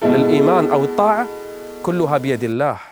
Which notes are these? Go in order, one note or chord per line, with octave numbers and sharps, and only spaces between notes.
B2 G#3 A3 E4 A4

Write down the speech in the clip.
للإيمان أو الطاعة كلها بيد الله